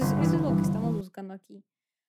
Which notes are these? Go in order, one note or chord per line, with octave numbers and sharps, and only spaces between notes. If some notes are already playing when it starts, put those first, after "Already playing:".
G1
G2 E3
G1
G2 E3
G1
E3